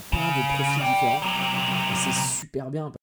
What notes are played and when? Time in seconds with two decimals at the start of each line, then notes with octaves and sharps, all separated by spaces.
0.12 C#3
0.80 D5 G5
1.22 C3 F#3